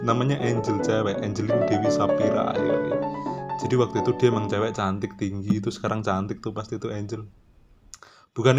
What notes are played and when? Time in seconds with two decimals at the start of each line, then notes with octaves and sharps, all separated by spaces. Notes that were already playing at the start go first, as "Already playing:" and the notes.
Already playing: G#4
0.09 E3 G#3 C#4
0.39 F#4
0.43 E3 A3 C#4 G#4
0.56 A4
0.67 A4
0.79 C#3 E3 B3 D4 B4
1.14 B2 A3 C#4 C#5
1.49 D3 F#3 A3 C#4 D5
1.61 E5
1.73 F#5
1.84 D3 F#3 A3 D4 D5
2.09 C#5
2.20 B2 A3 C#4 D5
2.56 D3 A3 D4 B4
2.69 C#5
2.73 B4
2.91 D3 G#3 C#4 C#5
3.02 A5
3.14 B5
3.26 C#3 F#3 C#4 A5
3.38 G#5
3.49 A5
3.61 C#3 F#3 A3 A5
3.96 B2 F#3 B3 D4 A5
4.32 B2 G#3 D4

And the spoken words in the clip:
Namanya Angel cewek. Angelin Dewi Sapira ayo jadi waktu itu dia emang cewek cantik tinggi itu sekarang cantik tuh pasti itu Angel. Bukan